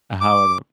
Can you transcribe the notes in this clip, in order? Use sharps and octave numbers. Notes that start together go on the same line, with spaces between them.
D6